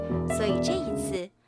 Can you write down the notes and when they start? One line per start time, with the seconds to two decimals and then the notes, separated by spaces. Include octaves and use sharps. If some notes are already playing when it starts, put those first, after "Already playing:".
Already playing: E1 D5
0.09 E2 B2
0.29 E1 E5
0.49 E2 B2 D5
0.68 D2 E5
0.87 C#3 G#3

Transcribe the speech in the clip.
所以这一次